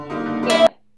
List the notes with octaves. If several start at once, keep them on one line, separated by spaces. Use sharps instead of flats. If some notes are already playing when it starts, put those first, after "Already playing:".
Already playing: D3
G3 A#3 D#4
D3
G3 A#3 D#4
E4